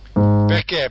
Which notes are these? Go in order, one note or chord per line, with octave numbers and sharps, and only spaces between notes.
G#2